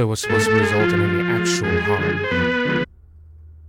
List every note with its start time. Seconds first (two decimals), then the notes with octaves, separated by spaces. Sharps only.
0.23 G#4
0.29 G#2 A3 A4
0.46 A3 A4
0.62 G#3 G#4
0.80 F3 F4
0.97 G#2
1.30 G#3
1.63 F2 G#3 G#4
1.98 D3 F3 G#3
2.24 C5
2.31 F2 B3 B4
2.65 D3 F3 G#3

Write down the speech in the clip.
it was supposed to result in any actual harm.